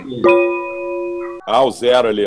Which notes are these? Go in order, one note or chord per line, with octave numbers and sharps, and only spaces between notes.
F4 C#5 B5 D#7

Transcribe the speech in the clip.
Aqui. Ah, o zero ali.